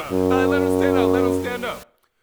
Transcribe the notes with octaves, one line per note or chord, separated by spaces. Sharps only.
F#2